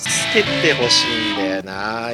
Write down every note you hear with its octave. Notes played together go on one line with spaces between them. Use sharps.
E3 A3
D2 A3 C#4 C5 D5
D#4 B5
D4 G5